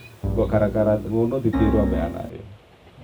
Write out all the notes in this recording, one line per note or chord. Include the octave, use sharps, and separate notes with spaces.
A#1 G2
C2 A#3 C4 C#4 A#6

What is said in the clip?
Kok gara-gara ngono ditiru ambek anake.